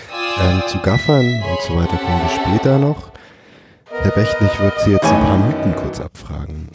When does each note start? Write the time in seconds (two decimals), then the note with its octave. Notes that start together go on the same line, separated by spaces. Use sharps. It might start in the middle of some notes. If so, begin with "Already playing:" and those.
0.11 F4 D5 G5 G#5 D#6 E6
0.89 E5 B6
1.41 G#4 C#5 B5 C6
1.79 C4 C#4 G4 A4 E5 F#5
3.92 B3 A#4 D#5
5.02 F#2 B2 D#3 E3 A3 E4 C#5 G#5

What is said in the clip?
Ähm, zu Gaffern und so weiter kommen wir später noch. Herr Bechtlich wird Sie jetzt ein paar Mythen kurz abfragen.